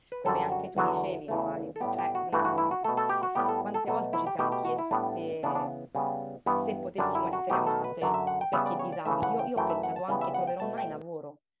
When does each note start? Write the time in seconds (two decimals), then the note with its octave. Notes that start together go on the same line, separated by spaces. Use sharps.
0.12 B4
0.25 F#2 D3 G3 A4
0.52 F#4
0.77 E2 D3 F#3 B3 F#4
1.28 E2 C#3 E3 A3
1.76 A4
1.80 A2 G3 B3 G4
1.98 G4
2.15 F#4
2.32 G2 E3 A3 F#4
2.45 F#4
2.58 E4
2.71 F#4
2.84 B2 A3 A4
2.97 A4
3.09 G4
3.23 F#4
3.35 A2 G3 B3 G4
3.49 A4
3.74 A4
3.87 B2 F#3 A3 A4
4.13 E4
4.27 G4
4.39 B2 A3 G4
4.52 G4
4.65 F#4
4.79 E4
4.91 A2 G3 B3 D4
5.43 C#3 E3 B3 D4
5.55 D4
5.95 C#3 G3 B3
6.46 G2 E3 G3 B3
6.98 F#2 D3 G3 D4
7.15 E4
7.33 F#4
7.50 B2 F#3 A3 G4
7.67 A4
7.84 B4
8.02 F#2 D3 F#3 D5
8.14 E5
8.27 F#5
8.41 G5
8.53 C#3 G3 B3 E5
8.66 D5
8.79 C#5
8.92 D5
9.05 C#3 E3 A3 E5
9.23 F#5
9.39 G5
9.56 F#2 E3 A3 G5
9.70 E5
9.83 F#5
9.96 A5
10.08 C#3 E3 G3 B3
10.21 E5
10.34 F#5
10.47 G5
10.60 B2 A3 A5
10.78 G5